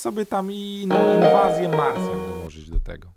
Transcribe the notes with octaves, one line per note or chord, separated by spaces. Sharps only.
D#3 F#3 G#3
A#4 D#5 F5 F#5
A#4
F#3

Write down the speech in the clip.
sobie tam i in, inwazję Marsjan dołożyć do tego.